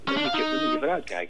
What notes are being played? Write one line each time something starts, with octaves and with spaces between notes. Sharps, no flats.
C#4
D4
F5
D#4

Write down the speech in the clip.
daar, moet je, daar moet je vooruit kijken.